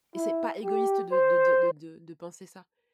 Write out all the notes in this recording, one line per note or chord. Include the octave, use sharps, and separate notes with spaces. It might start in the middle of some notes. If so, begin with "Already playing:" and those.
E4
G4
C5